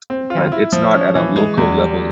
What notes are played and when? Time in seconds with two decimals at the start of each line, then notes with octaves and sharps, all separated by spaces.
0.10 C4
0.30 F4
0.52 E4
0.73 F3
0.93 C#4
1.15 E3
1.36 G#3
1.57 E2
1.78 G3